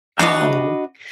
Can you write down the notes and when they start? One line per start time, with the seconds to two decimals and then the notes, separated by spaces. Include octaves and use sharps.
0.19 D4 F#4 B4 D#5